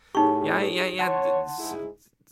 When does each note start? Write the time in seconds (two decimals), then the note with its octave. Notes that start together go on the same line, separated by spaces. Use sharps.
0.15 A2 D#4 G4 G#4 C#5 C#6
0.99 C#5 F#5 A5 C6
1.58 G#2 E4 G#4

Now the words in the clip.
jeg, jeg, jeg